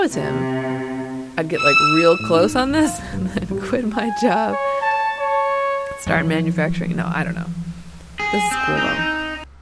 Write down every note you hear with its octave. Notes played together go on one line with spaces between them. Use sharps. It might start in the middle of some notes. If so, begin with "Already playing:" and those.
C3
E6
A2
D#4
A1
G#1
F4
C2
G2
B1
A1
G3
G#5
C#5
A5
C#5
E3 F3
G#4
C4
D#4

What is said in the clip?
was him, I'd get like real close on this and then quit my job, start manufacturing. No, I don't know. This is cool though.